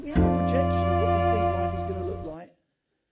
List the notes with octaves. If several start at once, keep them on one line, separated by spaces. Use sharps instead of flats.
F2 D#4 F4 D5